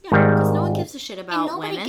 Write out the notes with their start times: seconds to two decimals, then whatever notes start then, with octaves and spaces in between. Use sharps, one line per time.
0.12 G#1 G#2 D#3 G3